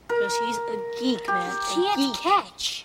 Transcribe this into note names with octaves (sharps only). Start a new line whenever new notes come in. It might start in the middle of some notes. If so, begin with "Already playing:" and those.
A#4
G4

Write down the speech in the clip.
Because he's a geek, man. A Can't geek. catch.